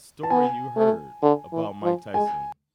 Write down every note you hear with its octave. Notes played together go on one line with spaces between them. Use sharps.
A5
B3 G#5
A3
D3
E3
F3
G#3 G#5